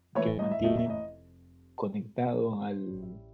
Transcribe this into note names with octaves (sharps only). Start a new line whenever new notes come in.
E3 A3 C#5
A1 D#5
E5
A2 F#3 A3 D#5
E5
A1 D#5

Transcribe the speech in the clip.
que mantiene conectado al